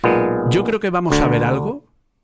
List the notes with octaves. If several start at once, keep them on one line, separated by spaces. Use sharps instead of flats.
B1 A#2 G#3 B3
D2 D3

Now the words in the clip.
yo creo que vamos a ver algo